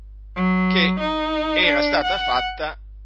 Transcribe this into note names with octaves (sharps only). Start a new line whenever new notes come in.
F#3
D#4
D4
F#5